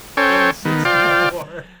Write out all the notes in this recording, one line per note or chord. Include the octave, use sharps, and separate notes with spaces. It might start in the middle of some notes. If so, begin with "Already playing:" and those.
C#4 A4 C5 C#5 G5
D#3 B3
F4 C5 D5 F5 G5